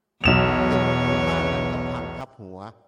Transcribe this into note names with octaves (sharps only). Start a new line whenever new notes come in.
B1 E2 C#5 E7 F7